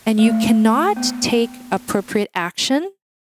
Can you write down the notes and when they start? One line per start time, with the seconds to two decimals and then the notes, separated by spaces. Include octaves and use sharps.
0.19 A3
0.97 B3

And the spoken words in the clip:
And you cannot take appropriate action